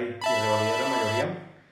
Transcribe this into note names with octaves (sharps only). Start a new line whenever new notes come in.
E5 A5 B5